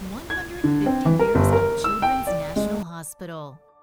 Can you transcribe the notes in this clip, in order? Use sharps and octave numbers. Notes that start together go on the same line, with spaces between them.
G#6
D3
C4
E3
A#4
G1
A#4
E6
G5
D5
G#3